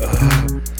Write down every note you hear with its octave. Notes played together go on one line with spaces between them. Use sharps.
C#3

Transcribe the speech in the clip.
Ah.